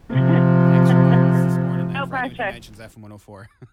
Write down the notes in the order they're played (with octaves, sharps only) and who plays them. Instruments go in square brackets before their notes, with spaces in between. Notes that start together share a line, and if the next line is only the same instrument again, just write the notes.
[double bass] C3 F3